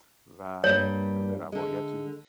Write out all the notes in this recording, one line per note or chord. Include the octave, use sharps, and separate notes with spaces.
G2 G3 A#3 C#5
D3 G#3